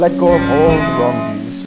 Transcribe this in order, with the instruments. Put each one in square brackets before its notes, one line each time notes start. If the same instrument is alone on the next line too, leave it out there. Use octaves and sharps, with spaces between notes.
[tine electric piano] F#3 C#4
[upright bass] A1 [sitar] F3 G3
[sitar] E3 G#3 [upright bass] A#3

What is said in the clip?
let go of all the wrong views